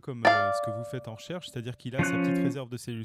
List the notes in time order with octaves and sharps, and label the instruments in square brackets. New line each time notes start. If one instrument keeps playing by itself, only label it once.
[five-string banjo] D5 F5
[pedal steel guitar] F3 C#4 F#6